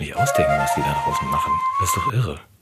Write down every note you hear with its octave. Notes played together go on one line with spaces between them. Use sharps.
F5
C#5
D#5
F5
A5
A#5
A5
A#5
A#5
C6
A#5
C6
C6
C#6
C6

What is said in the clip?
nicht ausdenken, was die da draußen machen. Das ist doch irre.